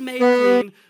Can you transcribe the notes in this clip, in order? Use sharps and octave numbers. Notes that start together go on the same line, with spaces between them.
B3